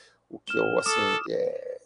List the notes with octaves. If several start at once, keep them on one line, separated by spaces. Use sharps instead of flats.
F6 E7 G7
A4 D6 D#6 E7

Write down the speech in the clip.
o que eu assim, é,